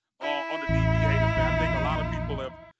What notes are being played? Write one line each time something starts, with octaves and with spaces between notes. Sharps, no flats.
E4
A1 E2
A#1 E2